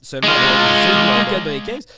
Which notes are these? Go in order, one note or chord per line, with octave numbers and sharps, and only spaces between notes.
G#3 F4